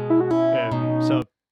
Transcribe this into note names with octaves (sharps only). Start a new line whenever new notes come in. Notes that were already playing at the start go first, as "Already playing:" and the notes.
Already playing: B2 G#3
E4
F#4
C#4 E4
B2 D#4